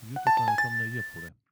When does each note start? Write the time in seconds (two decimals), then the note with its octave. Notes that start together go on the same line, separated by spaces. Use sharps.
0.16 F#5
0.27 A5
0.37 A5
0.48 G#5
0.58 A6